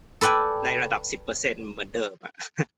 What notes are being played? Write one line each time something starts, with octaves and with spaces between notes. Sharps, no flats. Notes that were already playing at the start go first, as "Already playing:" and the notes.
A4 B4 D5 G5 G#5